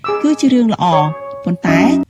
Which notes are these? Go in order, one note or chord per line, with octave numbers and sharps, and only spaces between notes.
G#4 D6 E6
C#5
F#2 D#4 D#5 E5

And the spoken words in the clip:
គឺជារឿងល្អប៉ុន្តែ